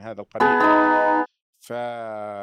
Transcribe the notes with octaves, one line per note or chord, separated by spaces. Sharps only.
B3 G#4 A5
B3 D#4 B5